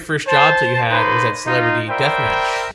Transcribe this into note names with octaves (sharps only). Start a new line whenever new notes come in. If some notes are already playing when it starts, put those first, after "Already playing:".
C5 A5
A#3 D#4 B4 C#5 B5 C6
D#4 F4
A#4 C5 D5 E5 G5 B5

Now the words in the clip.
first jobs that you had was at Celebrity Deathmatch.